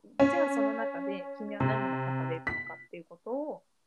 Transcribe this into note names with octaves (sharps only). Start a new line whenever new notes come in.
C#4
C3
B6